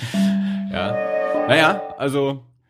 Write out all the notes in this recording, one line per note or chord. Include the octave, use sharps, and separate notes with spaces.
G3
D3 C#5 D#5
D4 G5